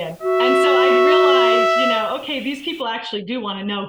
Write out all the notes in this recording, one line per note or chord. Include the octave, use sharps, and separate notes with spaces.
F#4 E5